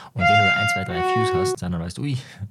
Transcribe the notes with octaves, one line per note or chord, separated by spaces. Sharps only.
F5
F#4